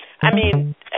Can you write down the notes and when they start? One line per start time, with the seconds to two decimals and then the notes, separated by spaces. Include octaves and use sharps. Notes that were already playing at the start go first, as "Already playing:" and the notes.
0.23 D#3
0.33 G#3
0.43 F2
0.53 D3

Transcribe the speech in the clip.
I mean,